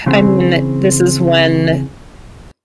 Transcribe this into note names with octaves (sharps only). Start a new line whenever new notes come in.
C#3 E3 C4 G#4